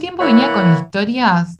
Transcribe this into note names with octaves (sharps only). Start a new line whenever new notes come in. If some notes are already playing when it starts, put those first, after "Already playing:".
E3 A#3 C#5 F#5 B5